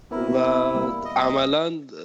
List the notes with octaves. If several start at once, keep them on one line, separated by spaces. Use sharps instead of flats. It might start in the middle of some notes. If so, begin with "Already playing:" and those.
B3 C4 E4 A#4
G3 A#3
D#5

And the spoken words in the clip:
و عملا